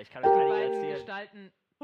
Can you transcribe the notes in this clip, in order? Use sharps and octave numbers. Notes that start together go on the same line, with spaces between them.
G4 A#4 G5